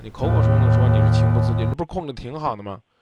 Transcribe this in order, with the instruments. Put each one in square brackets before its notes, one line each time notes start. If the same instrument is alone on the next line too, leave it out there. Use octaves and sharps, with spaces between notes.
[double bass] D#2 A2